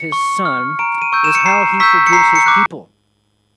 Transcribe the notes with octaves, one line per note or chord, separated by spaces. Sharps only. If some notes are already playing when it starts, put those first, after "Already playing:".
Already playing: C#7
C#6
F6
A#5 D7
D#7
C#6 E6 G6
E7
C#7
A#5 C7
C#6 E6 G6 B6
C#7
A#5 C7
C#7
D6 F#6